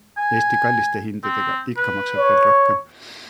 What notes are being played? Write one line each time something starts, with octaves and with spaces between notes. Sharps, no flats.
G#5
C4
B4
C#5